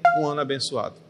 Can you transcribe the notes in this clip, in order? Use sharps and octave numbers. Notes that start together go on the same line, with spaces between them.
F5